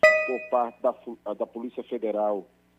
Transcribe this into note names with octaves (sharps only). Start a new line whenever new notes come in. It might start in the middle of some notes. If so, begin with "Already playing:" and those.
D#5 B6 D#7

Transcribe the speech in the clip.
por parte da, da Polícia Federal